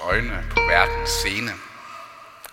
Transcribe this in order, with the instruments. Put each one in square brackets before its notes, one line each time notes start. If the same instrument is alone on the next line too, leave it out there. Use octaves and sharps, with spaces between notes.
[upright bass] D1
[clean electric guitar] A#4